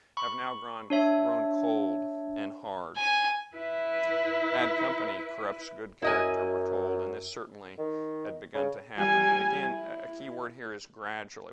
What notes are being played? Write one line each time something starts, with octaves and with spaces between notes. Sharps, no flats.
B5 C#6
D4 C#5 E5
G#5
E4 B4
F#2 E4 D#5 G#5
D#3
C#3
G3 G#5
E4